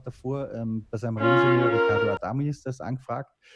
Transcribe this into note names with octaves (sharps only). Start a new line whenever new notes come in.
C#4 F4
A#4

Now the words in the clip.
davor, ähm, bei seinem Renningenieur Ricardo Adami ist das angefragt